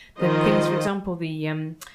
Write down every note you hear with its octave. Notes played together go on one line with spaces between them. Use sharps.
D#3 F3 F4 C5 D#5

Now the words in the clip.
the things. For example, the um,